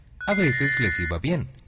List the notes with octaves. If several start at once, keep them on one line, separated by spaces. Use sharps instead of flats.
F#6
C7
A6
A#6
A6